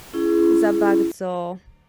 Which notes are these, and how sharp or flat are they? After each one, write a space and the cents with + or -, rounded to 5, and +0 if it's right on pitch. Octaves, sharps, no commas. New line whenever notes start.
C#4 +0 E4 +35 G#4 +15